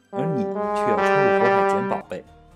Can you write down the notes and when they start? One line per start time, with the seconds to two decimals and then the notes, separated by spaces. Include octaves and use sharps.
0.13 G3
0.55 G#3
0.97 G3
1.40 G3